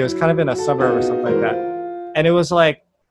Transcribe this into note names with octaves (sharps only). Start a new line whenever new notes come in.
F#3 E4
F#4 A4
B3 C4 D#4 F4 F#4 G#4
E3 G#3 F#4 A#4 C5
F4